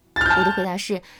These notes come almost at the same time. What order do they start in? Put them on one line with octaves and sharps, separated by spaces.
A6 F6 G6 A5